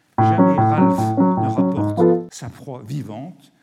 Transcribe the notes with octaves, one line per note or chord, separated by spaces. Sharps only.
A2
F#3 C#4
A2
F#3 C#4
A2
F#3 C#4
A2
F#3 C#4
G#2
F3 B3 F4 A4